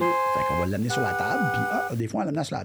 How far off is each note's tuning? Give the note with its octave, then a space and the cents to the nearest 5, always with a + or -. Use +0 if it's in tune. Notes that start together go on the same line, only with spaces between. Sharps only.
C5 +0 G#5 +0 C6 +0
G4 +25 B4 +0 F#5 -10